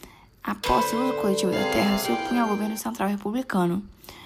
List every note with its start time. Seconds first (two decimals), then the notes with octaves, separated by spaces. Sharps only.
0.64 D3 A4 B4 C5 D5
1.52 C3 G#4 F5
2.04 C2 G3 A#4 G5